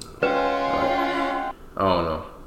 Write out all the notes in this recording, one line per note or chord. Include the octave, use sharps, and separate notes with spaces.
G#3 C#4 F4 B4 F#5 G5